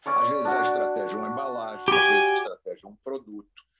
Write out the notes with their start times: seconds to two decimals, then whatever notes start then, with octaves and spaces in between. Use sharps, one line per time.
0.06 C#4 D5 C#6
0.45 D4 F#4
1.88 G4 G#5